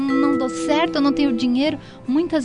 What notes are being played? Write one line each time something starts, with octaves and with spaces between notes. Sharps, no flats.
E4 B4